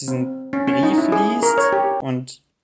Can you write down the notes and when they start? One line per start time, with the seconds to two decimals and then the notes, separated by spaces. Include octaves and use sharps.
0.08 C4
0.53 C#4
0.67 C#4
0.83 D#4
0.98 E4
1.12 G#4
1.43 A#4
1.58 C#5
1.73 G4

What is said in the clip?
diesen Brief liest und,